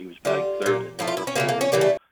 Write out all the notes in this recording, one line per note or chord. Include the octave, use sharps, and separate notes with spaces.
D3 G3 F4
A#2 G3
A2 F3 A3 E4
F4
E4
C#4
C#3 F3 A3 A#3
A#3
C#4
C#3 E3 G3 A#3
A3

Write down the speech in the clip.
He was batting third in the New York series,